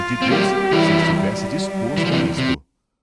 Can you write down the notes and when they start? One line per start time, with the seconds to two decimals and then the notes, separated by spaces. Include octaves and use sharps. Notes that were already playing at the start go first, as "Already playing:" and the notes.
Already playing: F4
0.22 C4
0.31 G3 A#3 G4
0.73 E3 G3 E4
1.14 G3
1.97 E3
2.05 F3
2.12 C3 E3
2.38 C3